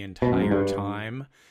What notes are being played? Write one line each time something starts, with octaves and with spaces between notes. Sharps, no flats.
B2
F#2
G#2
G2